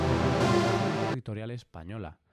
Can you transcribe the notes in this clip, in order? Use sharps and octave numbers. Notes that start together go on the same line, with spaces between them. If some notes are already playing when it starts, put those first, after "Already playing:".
Already playing: E2 C3 E3 G3
A2 G3 F4